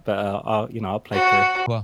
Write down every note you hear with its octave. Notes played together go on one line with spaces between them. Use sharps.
F#4